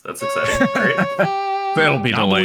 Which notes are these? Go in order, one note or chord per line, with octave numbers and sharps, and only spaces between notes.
C#5
G4